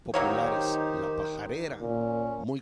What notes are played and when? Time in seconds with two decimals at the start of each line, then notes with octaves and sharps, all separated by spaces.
0.14 D#3 F#3 A#3 D#4 G4 C5 C#5
1.81 A#2 C#4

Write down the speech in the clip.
populares La Pajarera muy